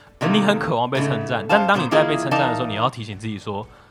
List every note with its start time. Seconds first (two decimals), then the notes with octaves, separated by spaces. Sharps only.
0.21 C3 D#3 A3 A#3
0.95 G#2 C#3 A3
1.49 F#2 C5 F5 A5
1.74 A#2 D3 F#3 B3 C5
1.91 E3 A#3 E4 F4 G#4 D#5
2.31 E3 D#4 A#4 D5 F5 A5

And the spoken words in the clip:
呃，你很渴望被称赞，但当你在被称赞的时候，你要提醒自己说，